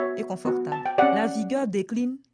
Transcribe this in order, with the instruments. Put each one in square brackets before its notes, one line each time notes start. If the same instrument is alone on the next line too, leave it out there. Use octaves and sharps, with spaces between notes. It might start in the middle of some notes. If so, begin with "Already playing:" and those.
Already playing: [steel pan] B3 F#4 C#5 E5
B3 F#4
A5
G5
C#4 G4 D5 F#5